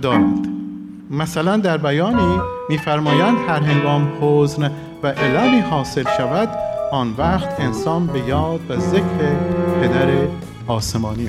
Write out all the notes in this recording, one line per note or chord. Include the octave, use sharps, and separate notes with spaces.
F#3 G#3 A3 B3 C#4 D4
B1 F2 C#5 F5 B5 F6
B4 D#6
A5
G3 C4 B4 C5
C#3 E3 A3
A3 A#3 D#4 G#4 A#4
G#4 D5 G#5
G#4 D#5 E5
D#2
C#4
A2
G4
C#3
F2
F#2 F3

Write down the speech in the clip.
دارند. مثلا در بیانی میفرمایند هر هنگام حزن و علمی حاصل شود آن وقت انسان به یاد و ذکر پدر آسمانی